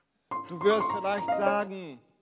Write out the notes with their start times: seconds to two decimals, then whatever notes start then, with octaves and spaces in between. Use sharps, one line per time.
0.31 C6
0.61 C6
0.70 C#6
0.80 C6
0.90 A#5
1.18 A#5
1.28 F5
1.32 D#5
1.46 C#5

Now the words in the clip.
Du wirst vielleicht sagen,